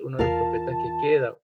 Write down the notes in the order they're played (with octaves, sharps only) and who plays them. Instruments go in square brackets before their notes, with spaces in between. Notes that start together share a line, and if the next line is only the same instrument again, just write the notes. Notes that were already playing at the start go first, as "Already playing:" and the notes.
[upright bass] E2 [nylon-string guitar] F4 A#4 F5 [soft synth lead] A5